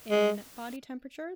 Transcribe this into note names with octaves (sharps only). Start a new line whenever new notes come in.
G#3